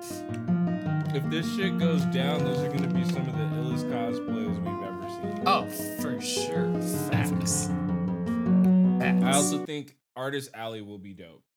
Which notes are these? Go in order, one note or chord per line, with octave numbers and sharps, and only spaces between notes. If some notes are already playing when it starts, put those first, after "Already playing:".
Already playing: F4
D#4
A#2
F3
D#4
D#3
D#3
A#3
A#3
F3
F3
F3
B3
D3
D3
F3
F3
D#3
D#3
D#4
B3
D4
D4
A#3
F2
F4
F4
F4
G#3
B3
D#4
D#4
B3
B3
G#4
F3
D#4
D3
F2
F2
D3
F2
F2
F2
A#3
F#3
F#3
B3
F#3
D4
F#4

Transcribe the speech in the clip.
If this shit goes down, those are gonna be some of the illest cosplays we've ever seen. oh, for sure. Facts. Definitely. Facts. I also think Artist Alley will be dope.